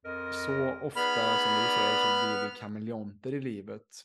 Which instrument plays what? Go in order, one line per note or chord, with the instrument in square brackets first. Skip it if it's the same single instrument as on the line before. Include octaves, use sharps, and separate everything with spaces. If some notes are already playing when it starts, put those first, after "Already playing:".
[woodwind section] F2 A#4 D#5
[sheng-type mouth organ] B3 F6 [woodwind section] D#4 G#4 D5 [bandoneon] B5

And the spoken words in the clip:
så ofta som du säger så blir vi kameleonter i livet.